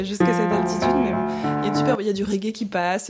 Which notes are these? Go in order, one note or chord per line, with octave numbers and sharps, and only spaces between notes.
F3
D2
D2
D2
D3
D3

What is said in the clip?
jusqu'à cette altitude, mais bon, il y a une super, il y a du reggae qui passe.